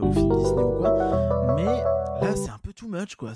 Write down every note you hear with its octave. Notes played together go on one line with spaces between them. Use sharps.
G1 G2 D3 G3 D4 F#4
E4 G4
F#4 A#4
G4 B4
B4 D5
C#5 E5
F#5
E2 B2 G3 C#5 E5
B4 D5
C#5 E5
D5 F#5
C#5 E5
C#3 G3 G4 B4